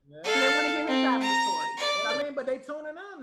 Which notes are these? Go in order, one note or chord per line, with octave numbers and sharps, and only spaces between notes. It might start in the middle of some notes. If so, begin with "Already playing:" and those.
A4 F5
C4
A#5
D5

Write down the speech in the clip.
yeah. Because they want to hear his side of the story. But I mean, but they tuning in.